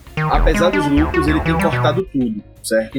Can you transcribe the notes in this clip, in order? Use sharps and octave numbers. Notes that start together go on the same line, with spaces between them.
D#3
E1
G#3
D4
D2
F#4
D2
E3
G3
B2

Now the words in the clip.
apesar dos lucros, ele tem cortado tudo, certo?